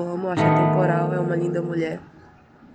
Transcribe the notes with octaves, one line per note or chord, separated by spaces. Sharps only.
D#3 A3 B3